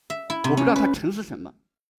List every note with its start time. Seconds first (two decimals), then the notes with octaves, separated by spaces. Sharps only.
0.10 E5
0.30 E4
0.44 C3
0.57 C#4
0.76 B4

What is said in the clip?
我不知道他沉思什么。